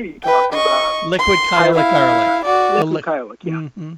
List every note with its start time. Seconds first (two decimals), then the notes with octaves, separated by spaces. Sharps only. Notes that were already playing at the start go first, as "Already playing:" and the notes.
0.23 B4 G5
0.53 D#5 C#6
1.19 C6
1.74 E4 F5
2.45 F#4 D5